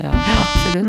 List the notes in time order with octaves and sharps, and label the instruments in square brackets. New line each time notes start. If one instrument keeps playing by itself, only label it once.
[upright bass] B3 [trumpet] D4
[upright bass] D#4
E4